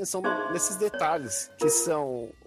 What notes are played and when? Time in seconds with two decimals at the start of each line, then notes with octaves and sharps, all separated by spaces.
0.24 D#4 G#4 C5 D#5 E5 C6
0.94 C#5
1.61 F4 A#4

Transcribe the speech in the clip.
atenção nesses detalhes, que são